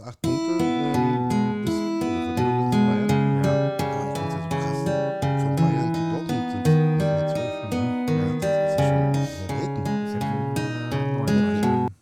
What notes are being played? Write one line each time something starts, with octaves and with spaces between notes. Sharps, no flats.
E4
B3
B2
G#3
E4
B3
B2
G#3
C#3
G3
C#3
E3
C#3
G3
C#3
E3
D#4
B3
D#3
G3
D#4
B3
D#3
G3
C#3
D#4
C#3
G#3
C#3
D#4
C#3
G#3
B2